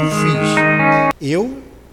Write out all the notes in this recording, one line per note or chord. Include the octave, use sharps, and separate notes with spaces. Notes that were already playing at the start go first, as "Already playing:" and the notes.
Already playing: D#3
G#3
D#3
D#4
C#4